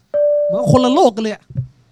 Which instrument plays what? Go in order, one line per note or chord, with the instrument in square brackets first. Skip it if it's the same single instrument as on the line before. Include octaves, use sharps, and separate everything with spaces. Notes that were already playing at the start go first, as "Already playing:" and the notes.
[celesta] D5